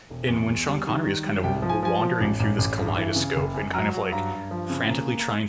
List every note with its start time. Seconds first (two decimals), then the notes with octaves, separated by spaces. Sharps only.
0.10 E1
0.28 E2
0.49 E2
0.68 G3
0.87 D#3
1.05 G3
1.25 G3
1.43 C2 G5
1.62 F3
1.69 G#5
1.83 F3 G#5
1.95 A5
2.02 F3
2.21 A1
2.40 A1
2.59 A1
2.77 G2
2.97 E3
3.16 C#3
3.36 F#1
3.54 F#2
3.74 F#3 A#5
3.93 F#3
4.12 G2 A#5
4.32 G2
4.51 F3
4.70 C#3
4.88 A#3
5.08 A#3
5.20 A#5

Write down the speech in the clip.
And when Sean Connery is kind of wandering through this kaleidoscope and kind of like frantically trying